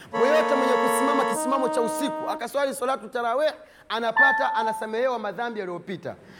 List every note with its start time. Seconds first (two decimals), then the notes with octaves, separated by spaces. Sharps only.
0.13 A#3 A4 C#5 B5
1.35 D#4
4.16 A5